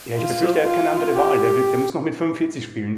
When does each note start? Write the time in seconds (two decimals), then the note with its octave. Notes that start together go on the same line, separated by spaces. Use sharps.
0.17 F4
0.66 F4
1.15 G4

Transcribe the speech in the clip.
Ja, ich ist befürchte, so? er hat keine andere Wahl. Der, wird, der muss noch mit 45 spielen.